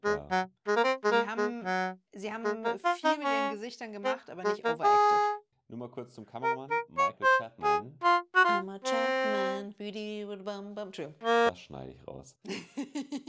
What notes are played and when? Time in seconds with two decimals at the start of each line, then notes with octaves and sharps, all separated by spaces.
0.04 G#3
0.31 F#3
0.67 G#3
0.76 A#3
0.84 C4
1.04 G#3
1.11 A#3
1.37 G#3
1.64 F#3
2.44 G#3
2.64 A#3
2.85 F4
3.04 D#4
3.24 C#4
4.04 C4
4.44 G#3
4.64 A#3
4.84 G#4
6.43 A#4
6.70 A#4
6.98 C#5
7.23 C5
7.63 G#4
8.04 F4
8.36 F#4
8.44 F4
8.84 C4
11.23 A#3